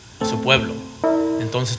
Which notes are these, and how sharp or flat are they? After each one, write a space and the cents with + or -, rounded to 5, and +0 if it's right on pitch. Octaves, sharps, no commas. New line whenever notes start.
A3 +10 C4 +0 A4 +0
E4 -30 A#4 -35 D5 -5